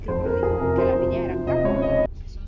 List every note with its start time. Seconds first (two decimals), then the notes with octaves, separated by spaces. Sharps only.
0.08 F2 C5
0.25 F2 A#4
0.42 F3 G#4
0.60 C3 A#4
0.77 F3 C5
0.95 F3
1.12 F3
1.30 F3
1.47 C3 D#5
1.64 C#2 C#5
1.82 D#5